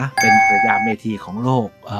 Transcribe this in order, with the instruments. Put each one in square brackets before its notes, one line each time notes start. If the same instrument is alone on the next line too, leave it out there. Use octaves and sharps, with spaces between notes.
[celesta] G5 [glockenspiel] G#6 C#7